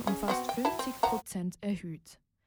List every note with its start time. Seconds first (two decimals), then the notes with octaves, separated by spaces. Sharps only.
0.07 C#4 G#4
0.28 B3 C4 F#4
0.49 G5
0.65 F#3 E4 A5
0.79 C4
1.03 F3 F#5 A#5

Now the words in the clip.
um fast 50 Prozent erhöht.